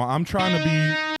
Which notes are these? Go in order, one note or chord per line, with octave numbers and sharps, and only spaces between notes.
D#4